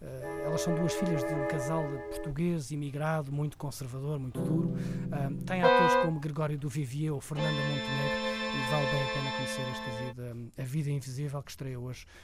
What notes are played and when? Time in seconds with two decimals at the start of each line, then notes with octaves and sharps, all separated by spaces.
0.19 E4 G#4 D5
4.35 C3 E3 F#3
5.63 B3 B4 C5 G#5
7.36 A3 C5 A6